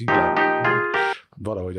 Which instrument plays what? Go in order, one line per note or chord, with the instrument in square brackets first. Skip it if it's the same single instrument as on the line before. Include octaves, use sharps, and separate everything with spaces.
[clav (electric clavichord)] A#2 F3 D#4 G4
D#4 G4
F4 G#4
G4 A#4